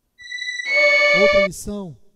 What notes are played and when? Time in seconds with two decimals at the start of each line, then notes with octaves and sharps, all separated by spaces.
0.17 B6
0.68 D5 C#7